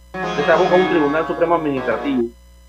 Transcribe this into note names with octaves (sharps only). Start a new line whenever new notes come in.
F#3
F3 G#3
F#3 A#3
F3 G#3
D#3 F#3
C#3
B2
A#2